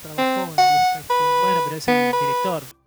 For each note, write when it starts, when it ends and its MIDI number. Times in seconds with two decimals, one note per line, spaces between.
0.18 0.43 60
0.58 0.94 78
1.10 1.71 71
1.88 2.12 59
2.13 2.52 71